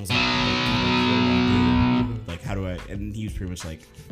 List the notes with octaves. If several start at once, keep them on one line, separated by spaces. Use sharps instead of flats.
B2 F#3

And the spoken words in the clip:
I was like, like, dude, like, what do I do? Mm-hmm. Like, how do I? And he was pretty much like,